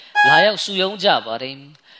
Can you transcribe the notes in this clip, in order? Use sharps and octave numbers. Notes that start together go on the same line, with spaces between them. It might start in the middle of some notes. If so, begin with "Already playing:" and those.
G#5